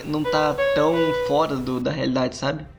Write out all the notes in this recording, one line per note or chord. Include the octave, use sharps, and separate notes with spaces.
B4
C#5
B4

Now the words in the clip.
não tá tão fora do, da realidade, sabe?